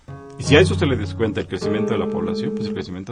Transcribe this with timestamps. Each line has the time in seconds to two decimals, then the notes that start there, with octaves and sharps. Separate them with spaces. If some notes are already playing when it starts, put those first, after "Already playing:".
0.08 C#3
0.44 F#2 D3 D#3 C#4
1.61 C#3 G#3 A3 D#4 G4 A4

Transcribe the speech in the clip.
Y si a eso se le descuenta el crecimiento de la población, pues el crecimiento